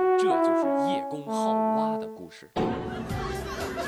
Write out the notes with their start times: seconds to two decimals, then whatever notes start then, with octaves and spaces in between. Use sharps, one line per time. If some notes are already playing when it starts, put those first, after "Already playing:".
Already playing: F#4
0.31 E4
0.63 C#4
1.28 A3